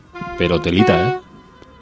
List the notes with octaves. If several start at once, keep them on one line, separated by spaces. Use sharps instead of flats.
F4
F#4